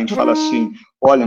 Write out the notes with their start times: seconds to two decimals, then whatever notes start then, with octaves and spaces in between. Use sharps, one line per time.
0.09 G#3
0.16 C4
0.22 D#4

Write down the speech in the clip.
gente fala assim: olha,